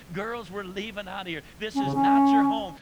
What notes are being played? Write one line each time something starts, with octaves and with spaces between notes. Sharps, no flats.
C#4
C#3
C#4